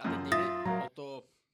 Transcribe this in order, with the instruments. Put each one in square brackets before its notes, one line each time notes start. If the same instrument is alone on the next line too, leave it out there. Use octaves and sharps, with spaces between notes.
[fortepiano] F#2 F3
[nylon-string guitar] F4 [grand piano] E5 [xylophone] D#6 A6 A#6
[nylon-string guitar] F#3 [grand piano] A#4 F5 A#5